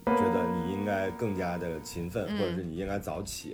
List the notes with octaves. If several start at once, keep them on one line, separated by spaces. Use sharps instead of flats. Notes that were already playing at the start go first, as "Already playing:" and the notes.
A#3 B3 B4 C#5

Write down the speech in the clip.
觉得你应该更加的勤奋，或者是你应该早起。